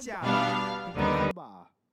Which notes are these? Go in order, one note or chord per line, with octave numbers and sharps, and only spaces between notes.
B2 G3 B3 D4 F5
D#2 D3 G3 B3 D#4